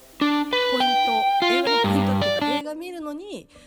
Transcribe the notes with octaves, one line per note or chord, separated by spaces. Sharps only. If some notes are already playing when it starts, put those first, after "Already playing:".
D4
B4
G5
F4
A#4
G2
D5
D4